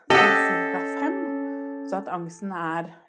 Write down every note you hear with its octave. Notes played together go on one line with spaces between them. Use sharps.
C#4 G4 A4 D#5 F#5